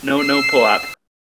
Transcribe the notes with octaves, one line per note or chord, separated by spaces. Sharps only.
E6 C7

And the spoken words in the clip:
No, no POAP.